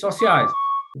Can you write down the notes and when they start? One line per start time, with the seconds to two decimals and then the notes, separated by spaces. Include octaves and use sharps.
0.19 C#6
0.23 D6
0.53 C#6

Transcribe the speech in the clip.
sociais. O